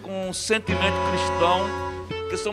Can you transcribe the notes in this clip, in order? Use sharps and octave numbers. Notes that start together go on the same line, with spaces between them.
F2 C#4 F#4 C5 C#5 G#5 B5
A4